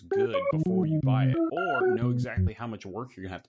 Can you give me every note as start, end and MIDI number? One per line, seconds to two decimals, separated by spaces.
0.11 0.26 67
0.34 0.51 73
0.53 0.63 51
0.66 0.83 54
0.83 1.00 51
1.03 1.33 48
1.34 1.49 64
1.57 1.80 77
1.81 1.96 66
2.02 2.24 47
2.37 2.47 42